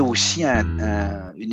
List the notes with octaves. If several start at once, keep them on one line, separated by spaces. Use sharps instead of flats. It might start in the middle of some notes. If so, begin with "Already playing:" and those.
Already playing: G2
E2